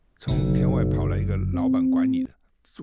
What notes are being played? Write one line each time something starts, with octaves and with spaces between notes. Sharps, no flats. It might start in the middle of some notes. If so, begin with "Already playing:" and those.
F#1 B1 D3
C4